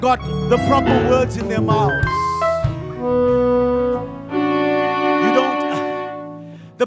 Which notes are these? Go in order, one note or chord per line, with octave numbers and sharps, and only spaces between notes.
B1 D3 C#6
D2 G2 E3 C4 E5 F5
F#2 A2 D3 A#3 F#4 A4
G3
A2
C#3
G6
C6
E5
B3
D4 F#4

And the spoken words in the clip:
got the proper words in their mouths. You don't. Uh, the